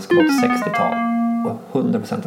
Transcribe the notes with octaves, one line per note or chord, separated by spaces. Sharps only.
F4
D#4
C#4
B3
B3
G#3
A#3
A#3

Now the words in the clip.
ska låta 60-tal. Och 100%